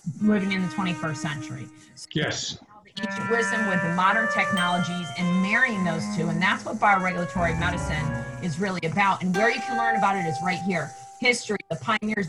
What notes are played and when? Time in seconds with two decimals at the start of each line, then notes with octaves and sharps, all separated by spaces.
0.22 D#4
2.97 G3
4.03 F#3 D5
4.57 F5 G7
5.21 C5
5.74 G#2
6.87 C#5 C#6
7.36 B1 E2 B3 G5 A5
7.58 F2 D3 E3
7.72 C#2 C#3 G3 C#4 B5
7.97 B2 A#3 B3 C#5
9.34 G4 G5